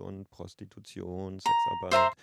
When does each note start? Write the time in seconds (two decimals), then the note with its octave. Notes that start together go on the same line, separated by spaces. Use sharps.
1.46 A#5
1.91 C5 E5 A#5 C6